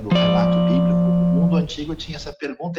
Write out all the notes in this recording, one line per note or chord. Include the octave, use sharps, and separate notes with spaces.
F3 D5